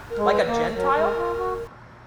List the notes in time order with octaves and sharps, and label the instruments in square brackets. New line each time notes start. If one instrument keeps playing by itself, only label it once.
[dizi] A#4
[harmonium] G#3
[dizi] A#4
B4
[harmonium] A#3
[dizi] A#4
[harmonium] F#3 [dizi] A#4
[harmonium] G#3
F4
F#4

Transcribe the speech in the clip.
like a Gentile?